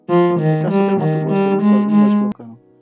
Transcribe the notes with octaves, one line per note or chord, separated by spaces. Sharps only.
F3
D#3
G3
D#3
G3
G#3
G#3